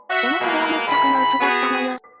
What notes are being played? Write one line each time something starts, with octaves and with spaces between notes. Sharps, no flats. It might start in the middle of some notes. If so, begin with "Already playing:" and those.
F#4 E5
B2 F#3 G#3 A#3
G#2 D#3 E3 B5
B3 F#4 G#4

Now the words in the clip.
でもこれは全くの嘘だったのよ。